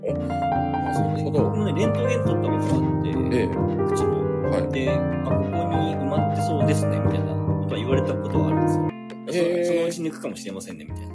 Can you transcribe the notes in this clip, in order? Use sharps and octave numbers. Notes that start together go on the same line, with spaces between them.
F2 D3 D5
F5
F5
F2 D3 G5
G5
G5
G#2 D#3 F5
G#2 D#3
G#2 D#3 D5
C5
G#2 D#3 F4
D#4
F2 C3 D#3
F2 C3 D#3
G2 D#3 F4
G4
G4
G2 D#3 G#4
B4
F2 D3 C5
F2 D3 D5
G2 D3 D#5
F5
G2 D3 G5
G#2 D#3 F5
F5
G#2 D#3 D#5
D5
G2 D#3
G2 D#3
G2 D#3 C5
G2 D#3 D#4
D#4
F4